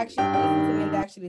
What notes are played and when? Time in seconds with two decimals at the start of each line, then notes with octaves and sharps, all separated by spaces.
0.18 G2 G5
0.33 D#3 G3 G5